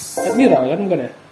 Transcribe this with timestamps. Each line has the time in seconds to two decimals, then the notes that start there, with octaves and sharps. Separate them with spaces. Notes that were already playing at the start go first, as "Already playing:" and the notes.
0.17 C5 F5
0.29 A#4
0.41 C4
0.46 F5